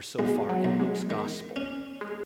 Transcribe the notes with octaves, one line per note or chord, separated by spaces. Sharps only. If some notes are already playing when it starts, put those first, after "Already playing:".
B1 G#3
F#3
B1
G#3
D#3
C#4
G#3